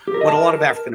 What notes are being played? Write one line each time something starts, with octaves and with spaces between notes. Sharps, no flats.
G4
A#4
D#5
A5
A#4